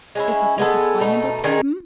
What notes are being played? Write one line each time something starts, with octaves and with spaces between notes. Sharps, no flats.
G#3 C#4 E4
G#3 B3 E4 A4
B2 A3 D#4
D#3 G#3 D#4 G#4